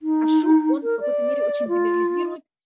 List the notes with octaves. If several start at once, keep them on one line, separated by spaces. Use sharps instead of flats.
D#4
A#4
D5
F4